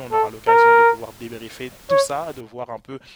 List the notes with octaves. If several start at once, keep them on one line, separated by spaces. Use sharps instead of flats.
A4
A#4
C#5